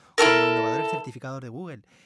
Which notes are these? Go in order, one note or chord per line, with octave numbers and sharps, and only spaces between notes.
E4 F#4 A4 A#4